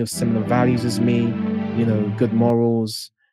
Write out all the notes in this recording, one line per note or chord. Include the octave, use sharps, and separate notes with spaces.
E2 E3 G3 E4
D4
G2 G3 E4
G2 D3 A3
G4
A2 G3